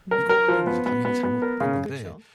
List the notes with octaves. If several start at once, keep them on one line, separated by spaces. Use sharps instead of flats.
A#4
A#4
F3
B3
B3
B3
B3
A#4
C#3